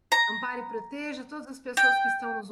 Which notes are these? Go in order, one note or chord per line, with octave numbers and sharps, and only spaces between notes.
A#5
G5